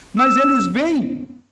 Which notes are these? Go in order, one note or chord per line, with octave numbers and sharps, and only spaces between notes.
E6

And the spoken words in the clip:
mas eles vêm